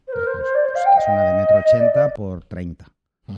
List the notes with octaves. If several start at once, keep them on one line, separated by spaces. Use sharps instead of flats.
C5
A#4
C5
C5
D5
C5
F5
G5
D#5
D5
D5